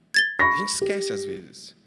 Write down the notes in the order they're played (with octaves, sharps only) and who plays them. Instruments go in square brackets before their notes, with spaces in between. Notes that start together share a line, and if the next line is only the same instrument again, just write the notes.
[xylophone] G#6 A6 G7
[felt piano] B5 C#6 A#6
G4